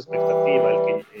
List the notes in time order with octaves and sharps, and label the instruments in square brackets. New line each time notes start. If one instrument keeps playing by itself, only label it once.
[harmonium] E3 G3